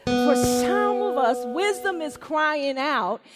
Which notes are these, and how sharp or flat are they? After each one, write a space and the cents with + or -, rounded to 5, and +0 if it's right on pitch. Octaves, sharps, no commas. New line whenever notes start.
B3 -5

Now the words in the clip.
for some of us, wisdom is crying out